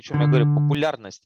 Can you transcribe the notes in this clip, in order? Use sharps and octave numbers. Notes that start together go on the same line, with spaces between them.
D3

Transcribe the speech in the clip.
о чем я говорю, популярность–